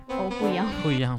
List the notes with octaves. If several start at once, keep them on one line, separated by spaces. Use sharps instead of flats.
B3 C4
B3
D3
C4
D4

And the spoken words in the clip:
哦，不一样。不一样。